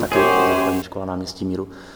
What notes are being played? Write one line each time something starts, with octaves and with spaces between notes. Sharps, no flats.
F#2 G4 G#4 C5 C#5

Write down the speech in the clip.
taky základní škola náměstí Míru.